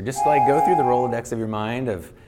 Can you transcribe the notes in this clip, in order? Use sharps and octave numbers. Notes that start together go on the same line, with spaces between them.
F5 G5 G#5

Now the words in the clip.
Just like go through the Rolodex of your mind of